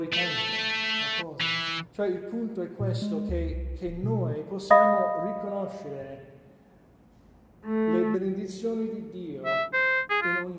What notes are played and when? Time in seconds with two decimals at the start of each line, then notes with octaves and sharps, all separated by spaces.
0.13 A3
1.41 E3
2.80 A#2
3.02 G#3
3.29 D2
3.53 C2
3.86 D1
4.03 B2
4.70 D#5 F5 B5 D#6 A#6
7.66 A3
9.45 E5
9.73 C5
10.10 G#4
10.22 F4